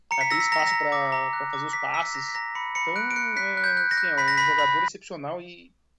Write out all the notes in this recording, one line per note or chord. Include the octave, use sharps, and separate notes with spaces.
A#5 C#7
B6
E6 A#6
B6
A#5 A#6
B6
A#5 A#6
D6 A#6
A#5
F#6
D6
A#5 B6
E6 B6
A#5 A#6
B6
A#5 A#6
B5 C#7
B5 C#7
F#6 D7
D7
F#6 C#7
F#6 B6
F#6
G6
F#6
A#6
F#6
B5 B6
A#6
B5 B6
B5